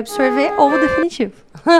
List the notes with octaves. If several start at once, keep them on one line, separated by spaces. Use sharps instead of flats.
G#4
C5 D5